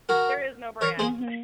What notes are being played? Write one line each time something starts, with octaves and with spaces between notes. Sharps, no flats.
F#4 A#4
A#4 C#5
G#4 C5